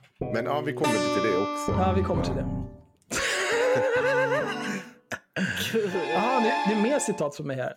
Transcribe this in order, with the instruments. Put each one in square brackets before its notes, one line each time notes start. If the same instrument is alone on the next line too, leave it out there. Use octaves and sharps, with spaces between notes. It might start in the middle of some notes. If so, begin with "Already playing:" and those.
[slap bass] B2
[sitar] D4
[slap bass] F2 G#2 G3
D#1 F#2 C3
[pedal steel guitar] C#5
D4 G#4 A4
C#3 A5 D6
D3 A3 B3
[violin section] D4 F4 G#5 A5 A6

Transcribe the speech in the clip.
Men ja, vi kommer till det också. Ja, vi kommer till det. Jaha, det, det är mer citat för mig här.